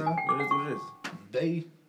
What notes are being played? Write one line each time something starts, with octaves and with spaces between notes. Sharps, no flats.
G#5
G5
D6
F#5
C#6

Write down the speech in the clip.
bro? What it is, what it is. They